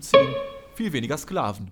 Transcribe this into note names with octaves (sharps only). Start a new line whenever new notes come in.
C#5